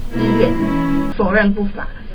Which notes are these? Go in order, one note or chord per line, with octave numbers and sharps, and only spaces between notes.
B2 A#3 E4
E3 G#3 C#4 E4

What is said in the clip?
医院，否认不法。